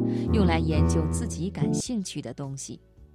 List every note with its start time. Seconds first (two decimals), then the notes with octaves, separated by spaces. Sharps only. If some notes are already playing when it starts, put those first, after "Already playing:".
Already playing: A#2 G3 C4 D#4
0.28 E2
0.72 E2
1.60 D3 F3 A3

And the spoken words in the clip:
用来研究自己感兴趣的东西。